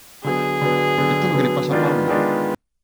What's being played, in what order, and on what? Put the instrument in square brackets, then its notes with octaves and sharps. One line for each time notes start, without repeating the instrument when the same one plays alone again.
[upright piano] D3 F#3 B3 [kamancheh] G#4
[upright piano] D3 F#3 B3
D3 F#3 B3
D3 F#3 B3
[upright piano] D#3 G#3 D4 F4 [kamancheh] B3
[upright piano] D#3 G#3 D4 F4